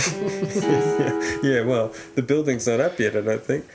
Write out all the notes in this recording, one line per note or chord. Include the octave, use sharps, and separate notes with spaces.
G3
E4 G#4 A#4 F#5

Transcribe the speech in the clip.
Yeah, yeah. Well, the building's not up yet, I don't think.